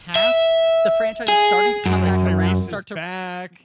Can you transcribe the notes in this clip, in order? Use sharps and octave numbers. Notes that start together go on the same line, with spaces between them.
E5
G#4
F#2